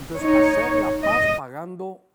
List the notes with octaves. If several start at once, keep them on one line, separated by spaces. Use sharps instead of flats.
D#4 C#5
D#5